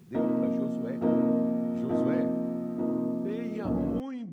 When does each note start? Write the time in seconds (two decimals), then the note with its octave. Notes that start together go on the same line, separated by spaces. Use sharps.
0.14 C3 F3 A#3 D#4
1.01 C3 F3 A#3 D#4
1.89 C3 F3 A#3 D#4
2.77 C3 F3 A#3 D#4
3.64 B1 A#2 F3 A#3 C#4